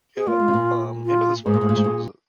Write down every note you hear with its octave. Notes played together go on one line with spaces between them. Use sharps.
G#4
A#3 F4
G#3
C#3
A#2
F4
G#2 G#4
A#2
G#2
A#2
G#2
A#2